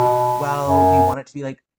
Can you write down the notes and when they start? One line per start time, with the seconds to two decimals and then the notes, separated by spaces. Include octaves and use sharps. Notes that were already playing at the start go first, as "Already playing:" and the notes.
Already playing: B2
0.66 F#2